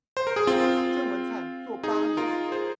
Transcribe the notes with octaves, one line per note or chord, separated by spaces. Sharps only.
C5
A#4
G#4
C4 F4
D#4 G#4
F4 A#4
G#4 C5